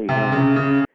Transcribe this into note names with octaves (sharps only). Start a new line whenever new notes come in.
C3
C#3
C#3